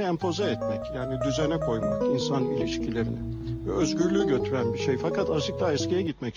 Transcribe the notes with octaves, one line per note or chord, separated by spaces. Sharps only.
G#2 G5
A#3 D#5
A#3 C#5
B1 D#5
B2 E5
B1 D#5
D#3 C#5
D#3 D#5
G#3 D#5
C#5
B3 B4
D#3 A#4
B3 G#4
A#1 E4
A#3
A#2
B1
B2
B1
G3 D#4
G#1 E4
G3 G4
G2 G#4
G2 A#4
D#3 G#4
A#3 G#4
C#5
E2 B4
B2 C#5
G2 B4
G2 E4